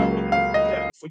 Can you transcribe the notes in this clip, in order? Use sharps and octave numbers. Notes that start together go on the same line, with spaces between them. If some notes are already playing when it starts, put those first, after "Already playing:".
Already playing: C#2 C#3 F#3 A#3 F5
F5
D#5